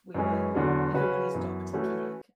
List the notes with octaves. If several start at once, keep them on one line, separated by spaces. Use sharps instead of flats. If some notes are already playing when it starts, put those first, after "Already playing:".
F#2 E3 G#3 C#4 G#4
E2 D3 F#3 C#4
C#3 F#3 C#4 F#4 B4
F#2 E3 B3
E3 A3 C#4 F#4 A4